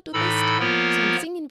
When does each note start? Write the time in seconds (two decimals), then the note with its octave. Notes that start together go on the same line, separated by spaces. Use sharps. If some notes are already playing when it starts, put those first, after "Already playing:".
0.14 A2 E3 D#4 A4 B5 E6
0.60 F3 A#3 B3 F4 A#4 C#5